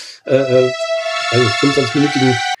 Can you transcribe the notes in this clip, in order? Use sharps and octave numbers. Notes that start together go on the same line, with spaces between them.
E5
F5 C#6 E6 A6
F#5 G5 B6